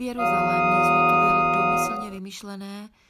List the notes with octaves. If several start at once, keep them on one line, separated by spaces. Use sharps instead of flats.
E2 F#3 F5 D#6